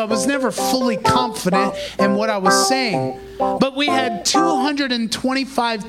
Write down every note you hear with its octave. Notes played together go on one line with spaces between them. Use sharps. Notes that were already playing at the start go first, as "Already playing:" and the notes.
C3 C5
C5
G3 C4 D5
C5
C3 A4
G3 C4 D5
C3 C5
G3 C4 G4
C3
G3 C4
A2 F4
F3 C4 G4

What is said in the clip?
I was never fully confident in what I was saying. But we had 225